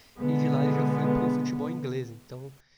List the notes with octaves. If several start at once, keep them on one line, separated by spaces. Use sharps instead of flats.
B2 D3 G#3 B3